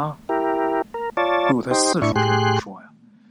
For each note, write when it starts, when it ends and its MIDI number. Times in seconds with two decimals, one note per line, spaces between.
0.29 0.82 64
0.29 0.82 67
0.29 0.82 70
0.94 1.10 70
1.17 1.52 65
1.17 1.52 73
1.17 1.52 74
1.17 1.52 81
1.71 1.93 63
1.71 1.93 67
1.71 1.93 72
2.02 2.12 45
2.02 2.12 62
2.02 2.12 64
2.02 2.12 85
2.16 2.59 45
2.16 2.59 67
2.16 2.59 68
2.16 2.59 84
2.16 2.59 90